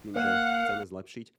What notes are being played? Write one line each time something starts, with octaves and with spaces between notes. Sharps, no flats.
A#3 F5 F#5